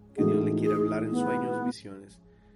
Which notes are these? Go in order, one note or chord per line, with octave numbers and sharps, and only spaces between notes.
A2 E3 G#3 D#4 F#4 G#4
G#4
B3